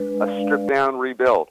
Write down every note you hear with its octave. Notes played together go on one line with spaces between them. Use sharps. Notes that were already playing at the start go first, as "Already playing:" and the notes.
Already playing: G#3 D4 B4
G#3
F5
D5
D4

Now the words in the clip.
a stripped down rebuild.